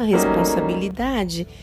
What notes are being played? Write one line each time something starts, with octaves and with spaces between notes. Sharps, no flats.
F#3 G3 A3 A#3 C#4 D#4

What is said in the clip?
a responsabilidade